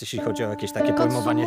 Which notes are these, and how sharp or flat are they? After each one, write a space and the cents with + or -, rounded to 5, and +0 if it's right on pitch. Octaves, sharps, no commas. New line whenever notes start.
D4 -5
D4 -5